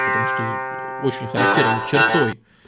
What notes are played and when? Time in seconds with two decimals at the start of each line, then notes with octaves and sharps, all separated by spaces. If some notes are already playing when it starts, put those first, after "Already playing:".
Already playing: C3
1.37 G2
1.54 A2
1.94 A2
2.08 A2